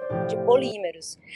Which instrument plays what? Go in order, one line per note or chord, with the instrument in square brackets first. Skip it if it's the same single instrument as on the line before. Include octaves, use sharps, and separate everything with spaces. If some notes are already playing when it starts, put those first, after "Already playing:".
Already playing: [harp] C5 D5
A2 F3 G4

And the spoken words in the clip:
de polímeros.